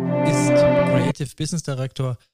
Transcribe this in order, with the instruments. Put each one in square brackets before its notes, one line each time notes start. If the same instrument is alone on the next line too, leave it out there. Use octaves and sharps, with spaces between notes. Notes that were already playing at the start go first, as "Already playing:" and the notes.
Already playing: [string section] C3 F3
D4